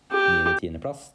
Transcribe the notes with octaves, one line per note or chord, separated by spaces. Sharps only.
G4